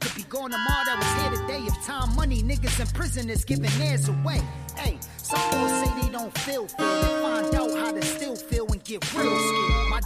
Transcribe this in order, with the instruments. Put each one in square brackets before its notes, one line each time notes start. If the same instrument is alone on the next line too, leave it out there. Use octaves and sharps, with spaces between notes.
[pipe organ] B5 F6 F#6 G#6
D#2 G#2 G4 A5 D6
[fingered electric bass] G1
C#3
[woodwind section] D#3 F4 [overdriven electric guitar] A5
[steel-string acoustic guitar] C4
[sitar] C#4 D#4
[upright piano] C#3 A3 D4 [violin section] C#6 D#6 C7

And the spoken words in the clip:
could be gone tomorrow that was here today. If time, money, niggas in prison is giving theirs away. Hey, some boys say they don't feel fair, then find out how to still feel and get real scared. My